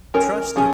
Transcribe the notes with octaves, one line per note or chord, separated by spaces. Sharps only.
D#3 C#4 A#4 C#5
F3 C#4 G#4